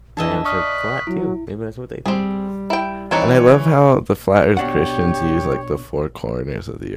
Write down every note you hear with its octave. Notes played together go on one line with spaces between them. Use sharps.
E3 D4 D#5 E5 A5
B4 D5 C#6 D#6 F6
F#3 E4
G3 C4 G#4
E4 G5
E3 C4 D4 D#4 C#5 C#7
B2 D4 G4 C#5 F#5